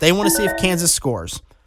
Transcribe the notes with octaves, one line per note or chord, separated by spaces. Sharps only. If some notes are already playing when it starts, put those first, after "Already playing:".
E4
C#5
E5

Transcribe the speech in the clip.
They want to see if Kansas scores.